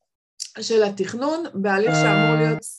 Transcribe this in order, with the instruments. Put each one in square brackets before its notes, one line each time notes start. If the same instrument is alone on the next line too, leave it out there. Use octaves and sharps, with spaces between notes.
[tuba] D#3 [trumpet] F5